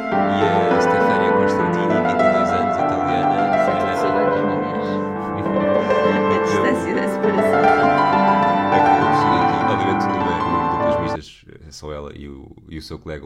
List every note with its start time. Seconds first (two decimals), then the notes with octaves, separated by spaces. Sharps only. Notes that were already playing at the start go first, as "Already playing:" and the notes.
Already playing: A3 C4 E5 F5
0.12 G2 G4
0.41 F3 A4
0.71 C4 B4
1.01 A3
1.30 G2
1.60 F3
1.90 B3 E5
2.05 F5
2.19 G3 E5
2.34 E5
2.49 E2 F5
2.79 D3 G5
3.08 B3 G5
3.23 G5
3.38 G3 F5
3.53 E5
3.67 E2 C5
3.97 D3 B4
4.16 B4
4.27 G2 C5
4.57 A3
4.86 G2
5.16 E3
5.46 G2 C5
5.56 C5
5.60 D5
5.75 A3 C5
5.90 C5
6.05 G2 A4
6.35 E3
6.64 C4
6.94 G3
7.23 G2 A4
7.38 E5
7.53 D3 F5
7.64 G5
7.68 F5
7.83 C4 C6
7.98 B5
8.13 G3 A5
8.28 B5
8.42 G2 A5
8.72 D3 G5
8.79 A5
8.86 G5
9.01 A2 C6
9.21 B5
9.32 C4
9.41 G5
9.61 A2 G5
9.91 G3
10.09 B5
10.20 A2 A5
10.40 C6
10.50 C4
10.80 A2 D5